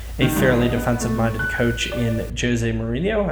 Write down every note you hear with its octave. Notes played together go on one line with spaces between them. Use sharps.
D#3
C2
D#5
B3
A3
F#6
D5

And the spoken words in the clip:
a fairly defensive minded coach in Jose Mourinho.